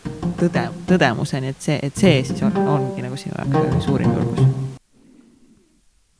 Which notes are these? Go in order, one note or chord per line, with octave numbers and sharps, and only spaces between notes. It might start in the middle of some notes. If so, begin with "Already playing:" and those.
D#3
F3
F3
F3
F3
A#2
C3
D#3
F3
G#3
F3
G3
C#3
D#3
F2
G2
A#2
A#2
C3